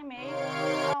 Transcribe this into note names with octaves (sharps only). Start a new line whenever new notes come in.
C3 D#3 C#5 F5 C6 D7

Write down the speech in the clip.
e-mail ah,